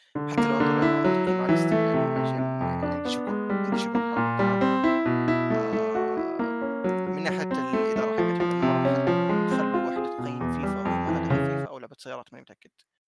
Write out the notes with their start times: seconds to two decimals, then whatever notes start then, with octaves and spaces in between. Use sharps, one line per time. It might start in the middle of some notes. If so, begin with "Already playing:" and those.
0.15 D3
0.37 A#3
0.60 D3
0.82 E4
1.04 F#3
1.27 F#3
1.49 E3
1.71 A3
1.94 C3
2.16 C3
2.38 C3
2.61 F2
2.83 D4
3.05 B3
3.27 G#3
3.50 G3
3.72 A#3
3.95 A#3
4.16 A#2
4.39 G3
4.61 C4
4.84 E4
5.06 B2
5.28 E4
5.50 A3
5.73 A3
5.95 F#4
6.17 E4
6.39 A#3
6.62 C#4
6.84 F#3
7.07 F#3
7.29 F#3
7.51 C4
7.73 A3
7.96 A3
8.18 F3
8.40 F3
8.62 C3
8.85 C#4
9.07 F3
9.29 G#3
9.51 C4
9.74 F4
9.96 G#4
10.18 B2
10.41 E2
10.63 G3
10.85 F2
11.08 E3
11.30 C#3